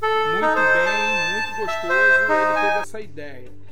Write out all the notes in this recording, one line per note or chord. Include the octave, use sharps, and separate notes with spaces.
A4
D#4
C5
A5
E5
C5
D#4
G#5